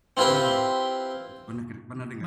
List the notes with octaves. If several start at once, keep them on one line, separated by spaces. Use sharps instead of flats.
C4 E4 F4 G4 B4